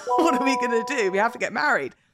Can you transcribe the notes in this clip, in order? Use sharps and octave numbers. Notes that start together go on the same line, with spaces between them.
B4 F#5 B5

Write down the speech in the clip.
what are we going to do? We have to get married.